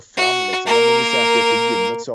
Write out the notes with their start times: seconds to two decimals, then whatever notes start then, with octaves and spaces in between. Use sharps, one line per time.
0.17 F#4
0.66 A#3 A#4